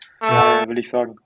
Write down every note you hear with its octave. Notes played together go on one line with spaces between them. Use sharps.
A3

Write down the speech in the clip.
Ja, äh, will ich sagen.